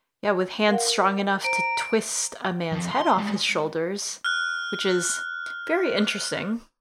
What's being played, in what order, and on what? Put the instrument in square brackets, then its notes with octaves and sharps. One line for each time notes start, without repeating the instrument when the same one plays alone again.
[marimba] A#4 F5 F#5
[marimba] C5 [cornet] A#5 [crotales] D7
[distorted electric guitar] F3 A4
C6
G3 G#3
[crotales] F6 F#6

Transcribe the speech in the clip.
yeah, with hands strong enough to twist a man's head off his shoulders, which is very interesting